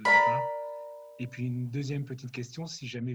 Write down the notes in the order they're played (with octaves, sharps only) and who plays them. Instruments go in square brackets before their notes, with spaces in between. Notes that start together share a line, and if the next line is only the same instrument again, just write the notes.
[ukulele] A#4 D5 A#5 [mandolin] B5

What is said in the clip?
au départ. Et puis une deuxième petite question, si jamais